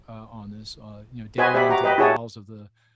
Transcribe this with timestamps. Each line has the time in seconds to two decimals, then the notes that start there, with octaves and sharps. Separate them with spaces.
1.38 F#4 B4 C5 D#5 G#5 B5
1.54 G4 C5 D5 E5 G5 B5
1.69 F#4 A#5 D6
1.84 B4 D#5 G5 B5
1.98 E4 F#4 G#4 C#5 A5 D#6